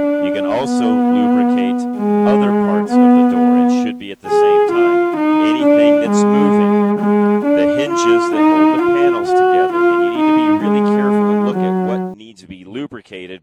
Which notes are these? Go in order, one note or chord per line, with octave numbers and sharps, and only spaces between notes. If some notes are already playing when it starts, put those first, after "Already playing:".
Already playing: D4
B3
G#3
B3
B3
G#4
F4
D#4
D4
G#3
G#3
D4
F4
D#4
F4
F#4
F4
D#4
G#3
F#3